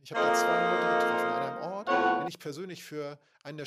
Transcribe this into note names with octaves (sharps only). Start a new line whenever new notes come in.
F2 A#3 D#4 C5 D#5 F5
F2 A2 B3 C#5 F#5